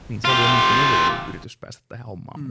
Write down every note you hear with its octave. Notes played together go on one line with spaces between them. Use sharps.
F4 G4